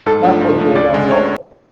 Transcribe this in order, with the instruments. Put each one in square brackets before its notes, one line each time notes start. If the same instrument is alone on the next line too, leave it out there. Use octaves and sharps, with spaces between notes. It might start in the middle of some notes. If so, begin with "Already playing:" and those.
[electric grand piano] G#2 [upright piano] A4
[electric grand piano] F3 A3 D4
G#2
F3 A3 D4
[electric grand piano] D2 [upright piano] D5
[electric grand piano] D3 G#3 C#4
[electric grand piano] D2 [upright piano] C#5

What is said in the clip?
من خود بردم راه.